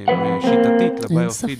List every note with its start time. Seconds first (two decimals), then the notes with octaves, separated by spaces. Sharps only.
0.08 F2 G#2 B4 F#5
0.44 A#3 C4